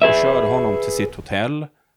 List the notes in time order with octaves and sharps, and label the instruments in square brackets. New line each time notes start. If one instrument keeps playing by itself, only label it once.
[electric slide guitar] G#4 B4 E5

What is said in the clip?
Och körde honom till sitt hotell.